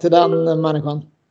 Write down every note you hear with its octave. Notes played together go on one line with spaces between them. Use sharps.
B4
G4
B4